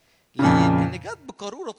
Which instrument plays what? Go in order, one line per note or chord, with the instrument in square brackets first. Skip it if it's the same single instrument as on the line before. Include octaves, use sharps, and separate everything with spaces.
[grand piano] C#3
A#2
F2